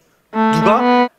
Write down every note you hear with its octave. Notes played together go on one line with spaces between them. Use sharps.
A3
B3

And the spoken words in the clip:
누가